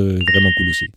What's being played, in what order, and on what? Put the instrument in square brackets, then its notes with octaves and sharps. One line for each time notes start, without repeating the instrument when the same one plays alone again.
[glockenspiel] F7
A#6
G7